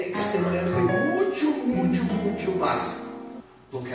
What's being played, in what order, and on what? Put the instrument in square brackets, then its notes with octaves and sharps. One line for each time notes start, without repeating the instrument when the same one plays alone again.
[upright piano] G#3
F2
B2
C#5
[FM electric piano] E2 F3 F#3
[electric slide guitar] A#3 C4 E4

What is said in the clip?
extenderme mucho, mucho, mucho más, porque